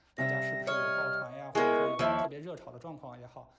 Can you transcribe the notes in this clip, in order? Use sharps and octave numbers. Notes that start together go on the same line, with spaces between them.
C3 G3 E5 A#6
C#5 D#5 F6
G#3 A#3 B3 E4 D#5 C#6
D#2 F3 E4